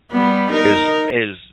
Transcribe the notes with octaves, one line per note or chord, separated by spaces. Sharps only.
G3 B3
D#4 A#4